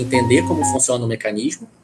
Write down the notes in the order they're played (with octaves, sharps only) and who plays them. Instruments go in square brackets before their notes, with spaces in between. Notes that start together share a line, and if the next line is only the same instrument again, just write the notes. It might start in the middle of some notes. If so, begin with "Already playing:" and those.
Already playing: [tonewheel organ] C4
[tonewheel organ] G2 [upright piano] A#5
[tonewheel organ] C4 [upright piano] G#5